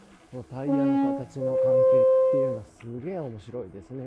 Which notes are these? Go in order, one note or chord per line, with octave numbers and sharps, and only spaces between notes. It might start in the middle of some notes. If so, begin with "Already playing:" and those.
C#4
C5